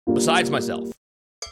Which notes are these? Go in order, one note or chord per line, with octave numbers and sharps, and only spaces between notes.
G3 A#3 F4